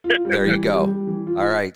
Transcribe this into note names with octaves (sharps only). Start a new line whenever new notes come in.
F4
G3
E3
G3
G3
E3
F4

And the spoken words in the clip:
There you go. All right.